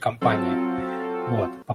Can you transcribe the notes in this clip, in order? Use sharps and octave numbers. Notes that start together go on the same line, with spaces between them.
F#3 C4 F4 A4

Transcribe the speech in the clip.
компании. Вот. По